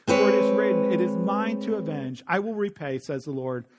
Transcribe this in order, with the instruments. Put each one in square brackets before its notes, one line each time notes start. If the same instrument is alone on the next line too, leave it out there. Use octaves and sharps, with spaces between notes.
[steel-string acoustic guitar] G#3 C4 B4 C#5